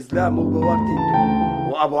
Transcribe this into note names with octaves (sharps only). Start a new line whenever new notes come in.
G1
G2 E3
D2 A#5
A#5
C#3 E3
A5
D2 G5
C#3 E3